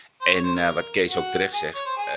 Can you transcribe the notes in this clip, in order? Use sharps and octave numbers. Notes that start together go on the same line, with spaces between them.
C5
C#5
C5
A#4
F#4
G#4
C#5
C5
G#4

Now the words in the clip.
En wat Kees ook terecht zegt,